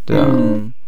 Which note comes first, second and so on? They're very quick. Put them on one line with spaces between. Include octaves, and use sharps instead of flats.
D#4 D4 C5